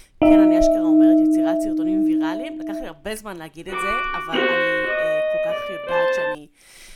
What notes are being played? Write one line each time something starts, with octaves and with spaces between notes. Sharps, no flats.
D#4 E5
F#4 D6
F#4 C5
D#5
D5
C5 A5